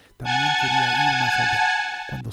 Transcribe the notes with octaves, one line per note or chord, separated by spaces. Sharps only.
F#5 G#5 A5 G#6